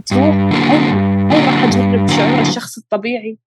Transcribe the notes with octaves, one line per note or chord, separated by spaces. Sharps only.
G2
D3 F#3 A#3
G2
D3 F#3 A#3
G2
D3 F#3 A#3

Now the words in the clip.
تروح؟ هل هل راح أجرب شعور الشخص الطبيعي؟